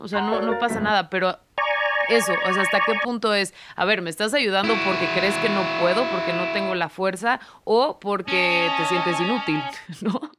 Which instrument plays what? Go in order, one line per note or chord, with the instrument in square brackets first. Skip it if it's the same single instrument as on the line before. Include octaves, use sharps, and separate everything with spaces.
[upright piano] F#5 A#5 C6 F#6 C7
F#4 A4 A#4 C#5 D5
A#4 F5 A6
F1 G2 A3 B6
[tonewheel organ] D5 G#5 A#5 C#6
[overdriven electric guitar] E4 F#4
[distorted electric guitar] C#4 [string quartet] D#5 G#5 A5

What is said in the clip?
O sea, no, no pasa nada, pero eso, o sea, ¿hasta qué punto es, a ver, me estás ayudando porque crees que no puedo, porque no tengo la fuerza o porque te sientes inútil, ¿no?